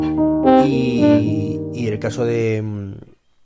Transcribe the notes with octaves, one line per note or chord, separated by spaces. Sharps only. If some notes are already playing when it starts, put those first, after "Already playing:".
Already playing: D#2
D#4
C4 G4
A#3
G2 D4
D#3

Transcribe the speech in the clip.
Y, y el caso de mm,